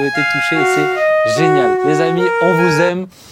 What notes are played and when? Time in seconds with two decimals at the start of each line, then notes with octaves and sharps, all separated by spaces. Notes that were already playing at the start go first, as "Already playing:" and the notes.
Already playing: G#5
0.14 F5
0.55 F#4
0.96 D#5
1.36 F#4
1.77 F#4
2.18 A#4
2.58 G#5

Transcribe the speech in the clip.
ont été touchés et c'est génial. Les amis, on vous aime.